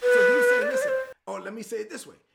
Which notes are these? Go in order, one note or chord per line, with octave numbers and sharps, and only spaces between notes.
B4
D5
C5
D5
C5